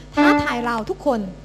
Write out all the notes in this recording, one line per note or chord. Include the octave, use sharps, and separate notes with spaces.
D4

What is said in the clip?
ท้าทายเราทุกคน